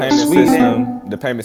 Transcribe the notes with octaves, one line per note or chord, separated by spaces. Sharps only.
D4
D4
C4
B3